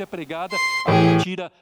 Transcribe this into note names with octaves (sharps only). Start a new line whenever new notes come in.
C6 C7
A2 E3 G4 G#4